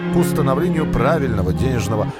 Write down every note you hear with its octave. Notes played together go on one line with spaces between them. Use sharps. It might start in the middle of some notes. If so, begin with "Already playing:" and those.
Already playing: F3
C#3
C#2
C#2
C#3
C#3
D#2
D#2
C#3
C#3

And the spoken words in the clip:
к установлению правильного денежного